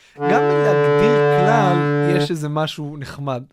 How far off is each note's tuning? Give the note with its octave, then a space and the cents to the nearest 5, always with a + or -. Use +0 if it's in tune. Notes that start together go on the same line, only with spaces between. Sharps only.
D3 -20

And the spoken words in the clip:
גם בלהגדיר כלל, יש איזה משהו נחמד.